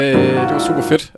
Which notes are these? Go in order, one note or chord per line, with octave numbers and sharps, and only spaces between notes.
G#2 D#3 F#3 A#3 D4
F#4
F4
E4
F4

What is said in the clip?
Øh, det var super fedt.